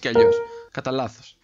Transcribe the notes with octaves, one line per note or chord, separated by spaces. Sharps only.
A#4